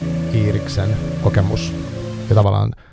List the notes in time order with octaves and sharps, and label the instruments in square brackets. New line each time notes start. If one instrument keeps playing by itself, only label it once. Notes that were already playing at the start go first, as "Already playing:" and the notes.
Already playing: [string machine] E2 C#3 E3 C#5 D5
C#5
A2 F3 C5